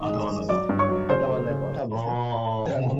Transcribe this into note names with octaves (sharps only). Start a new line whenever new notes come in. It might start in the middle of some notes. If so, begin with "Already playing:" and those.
Already playing: D#3 D#5 D#6
G#3
G#3
F#3 D5 D6
G2
C#5 C#6
F#3
C#3 C5 C6
A3
C#3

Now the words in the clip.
頭の中。頭の中は多分あ